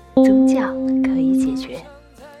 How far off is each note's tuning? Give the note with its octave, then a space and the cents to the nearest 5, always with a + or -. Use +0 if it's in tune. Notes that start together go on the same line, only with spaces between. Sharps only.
C4 +10